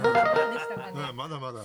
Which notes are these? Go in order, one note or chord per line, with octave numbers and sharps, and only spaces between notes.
A#4
F5
D#5
A#4